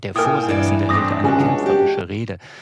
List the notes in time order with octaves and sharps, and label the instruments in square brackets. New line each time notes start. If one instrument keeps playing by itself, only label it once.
[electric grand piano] A#2 G5 G#5 [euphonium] E4 [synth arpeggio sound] A#4 D#6
[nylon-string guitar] G2 E3 D5
[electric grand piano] A3 C4 D4 [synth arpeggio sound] D6 D#6 A#6
[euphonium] C#2 [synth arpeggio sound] C#3 C#4 [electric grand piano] D4 F#4
[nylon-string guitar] G4